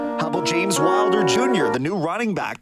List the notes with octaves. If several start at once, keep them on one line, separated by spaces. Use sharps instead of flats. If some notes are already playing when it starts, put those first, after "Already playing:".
Already playing: A#3 D4
A#3 E4
C#4 F#4
G3
D4 A#4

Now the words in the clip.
How about James Wilder Jr., the new running back?